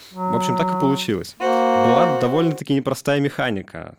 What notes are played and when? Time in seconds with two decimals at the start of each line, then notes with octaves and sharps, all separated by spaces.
0.14 F#3
1.40 A#3 F#4 C5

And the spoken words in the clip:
В общем, так и получилось. Была довольно-таки непростая механика.